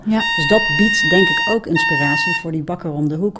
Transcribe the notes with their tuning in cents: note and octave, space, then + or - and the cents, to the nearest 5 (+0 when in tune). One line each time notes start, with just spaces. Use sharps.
A#5 -10
A#5 -30